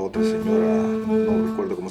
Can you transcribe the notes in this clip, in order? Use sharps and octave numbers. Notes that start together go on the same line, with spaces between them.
A3
A3
A3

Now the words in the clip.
otra señora, no recuerdo cómo